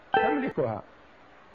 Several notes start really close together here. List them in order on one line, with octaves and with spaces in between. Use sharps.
G5 A4 B4